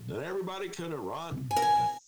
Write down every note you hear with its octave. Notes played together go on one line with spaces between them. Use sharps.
G#5
A#4
G#5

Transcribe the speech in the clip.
And everybody could have run.